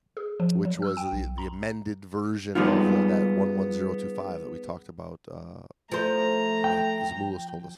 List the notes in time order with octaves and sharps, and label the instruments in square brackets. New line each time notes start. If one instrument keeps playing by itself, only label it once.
[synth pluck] G#4
F3
F#3
E6
G5
B1
A#5
[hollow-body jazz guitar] G3 G#3 B3 D#4 F4
[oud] F3 C5 [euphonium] A3 [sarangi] A#5
[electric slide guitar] G5